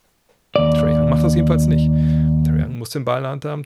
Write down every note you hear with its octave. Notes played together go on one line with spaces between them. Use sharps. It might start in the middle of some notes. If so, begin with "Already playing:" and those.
D#2 D5